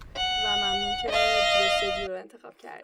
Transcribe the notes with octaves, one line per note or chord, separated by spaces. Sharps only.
F#5
D#5 F5